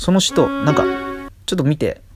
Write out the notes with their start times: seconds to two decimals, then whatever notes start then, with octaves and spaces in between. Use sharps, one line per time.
0.30 C#4
0.70 F#4